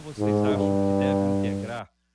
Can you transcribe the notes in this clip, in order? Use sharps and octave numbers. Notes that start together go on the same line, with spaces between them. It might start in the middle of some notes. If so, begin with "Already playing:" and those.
G#2
G2